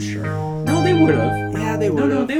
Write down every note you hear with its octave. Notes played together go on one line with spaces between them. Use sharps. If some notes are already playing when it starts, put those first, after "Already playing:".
Already playing: G#2
D#3
G#2 G5
G#2
D#3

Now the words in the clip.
sure. No, they would have. Yeah, they would no, have. they